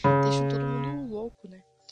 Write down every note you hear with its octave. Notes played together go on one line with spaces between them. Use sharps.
C#3